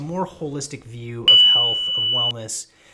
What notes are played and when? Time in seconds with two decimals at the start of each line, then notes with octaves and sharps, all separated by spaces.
1.28 F#7